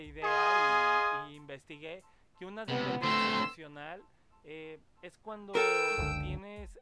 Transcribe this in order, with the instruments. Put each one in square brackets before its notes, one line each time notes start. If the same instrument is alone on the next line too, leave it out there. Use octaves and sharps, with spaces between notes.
[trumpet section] G#4 D#5 F5 G#5 C6 D#6
[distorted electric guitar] C#2 C3 [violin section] B3
[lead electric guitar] D2 A3 [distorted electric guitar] D3 C4 [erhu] C6 [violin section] E6
[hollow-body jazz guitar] A4 A#4 [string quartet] G5 E6
[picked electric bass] F#1 C#2 D3